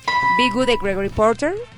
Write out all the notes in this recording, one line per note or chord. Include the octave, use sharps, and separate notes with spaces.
B5